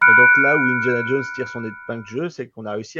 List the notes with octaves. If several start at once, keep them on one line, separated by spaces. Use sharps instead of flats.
B5 F6 F#6 C#7 D7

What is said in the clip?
Et donc là où Indiana Jones tire son épingle de jeu, c'est qu'on a réussi